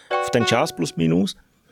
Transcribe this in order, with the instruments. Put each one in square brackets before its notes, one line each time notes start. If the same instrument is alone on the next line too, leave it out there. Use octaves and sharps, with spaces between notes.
[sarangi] F#4 [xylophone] B4 D5 G5 C#6
[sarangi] F#4